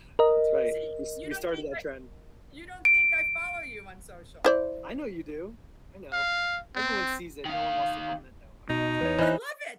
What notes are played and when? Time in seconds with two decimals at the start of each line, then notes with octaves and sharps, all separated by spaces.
0.19 A#4 D#5
2.85 D7
4.45 E4 C5 D5
6.13 F5
6.75 C4
7.45 D#3 F5
8.70 B2 D#4
9.01 E2 B4 C#5
9.19 E3 C5 D#5 F#6